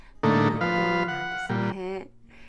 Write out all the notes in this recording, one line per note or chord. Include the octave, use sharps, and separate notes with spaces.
A2 D3 A3 A#3 D#4
F3 B4 F5
F#5
A#2 G3